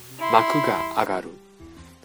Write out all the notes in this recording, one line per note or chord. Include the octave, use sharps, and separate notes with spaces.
E4 C6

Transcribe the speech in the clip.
幕が上がる。